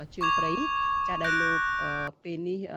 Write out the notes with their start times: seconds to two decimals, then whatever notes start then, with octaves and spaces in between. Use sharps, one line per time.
0.21 C#6 D6 G#6 F7
1.24 F#6 G6 A#6 D7